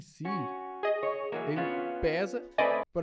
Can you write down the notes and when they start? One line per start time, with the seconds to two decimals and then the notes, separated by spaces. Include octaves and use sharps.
0.25 C#4 F#4
0.83 G#4 D#5
1.03 C#5
1.32 E3 F#3 A#3
1.56 B3 C#4 F4
2.58 A3 C4 B4 D5 D#5 G#5